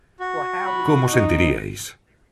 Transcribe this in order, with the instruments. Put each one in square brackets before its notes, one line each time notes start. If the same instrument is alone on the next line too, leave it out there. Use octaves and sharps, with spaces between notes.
[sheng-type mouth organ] F#4
[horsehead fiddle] B5
D#4 D#5